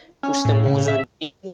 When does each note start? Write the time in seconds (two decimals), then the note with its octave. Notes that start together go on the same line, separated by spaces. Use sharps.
0.23 C#4
0.45 A2
0.66 C#3
0.88 E5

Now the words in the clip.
پوست موزون